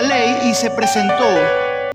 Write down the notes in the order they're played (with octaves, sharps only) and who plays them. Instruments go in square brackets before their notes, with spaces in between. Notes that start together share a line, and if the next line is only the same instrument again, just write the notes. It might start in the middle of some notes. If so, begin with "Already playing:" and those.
Already playing: [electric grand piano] C#5 D5
F#5
G5
F#5
D5
C#5
B4